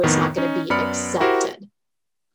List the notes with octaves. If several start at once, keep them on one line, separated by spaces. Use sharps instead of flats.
F2 A2 D#3 B3
C#4 D#4
F#2 B3 D5 B5 F6 C#7
E4 F#4 G4 A#4 C5